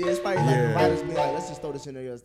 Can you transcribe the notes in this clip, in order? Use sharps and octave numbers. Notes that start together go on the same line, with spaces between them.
F4 D5
D3 G#5
D4 F4 A#4 D#5
C5 D5 F#5 A5